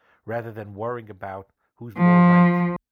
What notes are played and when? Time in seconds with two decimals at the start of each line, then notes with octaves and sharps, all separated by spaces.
1.97 F3